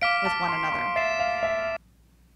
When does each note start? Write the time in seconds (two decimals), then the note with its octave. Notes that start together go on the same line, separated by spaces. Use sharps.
0.01 F5 D6 F6 B6 D7
0.25 A5
0.49 C6
0.72 C6
0.96 E5 A6 C7 E7
1.19 F5
1.43 E5